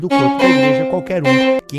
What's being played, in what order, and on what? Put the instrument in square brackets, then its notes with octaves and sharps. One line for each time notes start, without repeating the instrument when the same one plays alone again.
[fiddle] C#4
C4
C4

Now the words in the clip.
do corpo da igreja qualquer um que